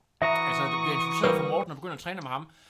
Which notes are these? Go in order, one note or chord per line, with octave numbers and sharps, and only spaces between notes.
E3 F#4 E5 A#5 C#6 D#6
G3 A#3 B4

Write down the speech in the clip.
altså bliver introduceret for Morten og begynder at træne med ham.